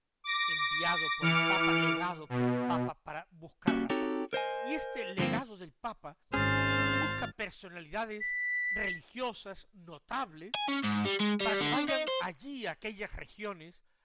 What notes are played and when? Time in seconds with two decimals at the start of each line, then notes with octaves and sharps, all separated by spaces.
0.24 D6 A#6
1.22 E3 D6 F6 C#7
2.30 B2
3.68 G3 A#3 C#4 F#4
3.90 C4 D#4 F#4 G4 A4 C#5
4.33 A#4 C5 D#5 G#5
5.18 G2 D3 F3 G3 A#3 C4
6.34 G#1 C#4 G#4 C5 F6 A6
8.21 B6
10.55 G#5
10.68 C#4
10.84 G#2
11.05 G3
11.20 G#3
11.40 G3
11.60 D3
11.73 D4
11.88 D#4
12.08 C5